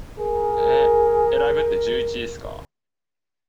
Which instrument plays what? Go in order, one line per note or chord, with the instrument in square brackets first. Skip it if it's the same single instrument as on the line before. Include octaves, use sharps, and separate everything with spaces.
[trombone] G#4 [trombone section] A#4